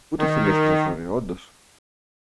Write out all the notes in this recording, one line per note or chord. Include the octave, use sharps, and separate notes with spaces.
D#3